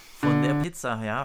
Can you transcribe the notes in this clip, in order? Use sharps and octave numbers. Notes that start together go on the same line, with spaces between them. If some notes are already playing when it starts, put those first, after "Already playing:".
D3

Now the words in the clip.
von der Pizza, ja.